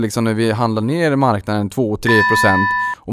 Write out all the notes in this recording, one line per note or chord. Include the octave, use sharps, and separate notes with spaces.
B5 A6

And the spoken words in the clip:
liksom när vi handlar ner marknaden 2-3% och